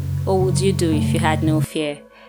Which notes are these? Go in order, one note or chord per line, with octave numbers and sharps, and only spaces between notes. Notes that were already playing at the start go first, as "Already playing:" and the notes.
Already playing: F#2 C#3
F#2 C#3 F#3
F#2 C#3 A3
C#3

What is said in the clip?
What would you do if you had no fear?